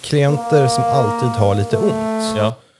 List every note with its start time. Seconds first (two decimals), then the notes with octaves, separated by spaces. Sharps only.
0.29 A#3
1.71 A3